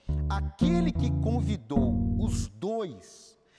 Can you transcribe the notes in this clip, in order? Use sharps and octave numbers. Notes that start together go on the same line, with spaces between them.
D2
D#1 D2 F3 A#3
E2 C#3
D1 F#2 A#3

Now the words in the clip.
aquele que convidou os dois